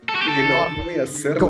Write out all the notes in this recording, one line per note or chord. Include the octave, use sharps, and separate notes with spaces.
A4
F#4
G4
A4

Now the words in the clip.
Dije, no, no voy a hacerlo.